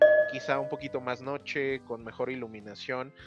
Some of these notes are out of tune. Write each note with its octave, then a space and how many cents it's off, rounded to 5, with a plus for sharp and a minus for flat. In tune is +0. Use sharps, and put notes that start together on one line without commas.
D#5 -35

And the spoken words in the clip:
Quizá un poquito más noche, con mejor iluminación.